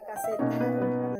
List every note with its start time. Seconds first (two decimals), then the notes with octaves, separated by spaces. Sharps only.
0.16 G5
0.24 E5
0.32 D#5
0.39 B2 A#3 C#4 D#4 C#5
0.60 B3 B4
0.82 B3 B4